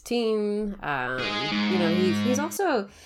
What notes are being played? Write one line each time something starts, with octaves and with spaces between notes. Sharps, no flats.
G#3 G#4
G#2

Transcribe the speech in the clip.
team. Um, you know, he's he's also